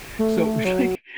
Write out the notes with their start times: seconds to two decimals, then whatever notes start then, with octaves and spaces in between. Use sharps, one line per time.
0.19 A3
0.65 F#3